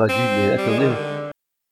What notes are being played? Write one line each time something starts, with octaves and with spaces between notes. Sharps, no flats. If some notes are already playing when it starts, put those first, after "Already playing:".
C4
G3
G#3
D#3
D3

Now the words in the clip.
a dit, mais attendez,